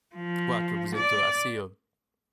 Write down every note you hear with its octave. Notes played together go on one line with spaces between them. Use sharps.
F3
D5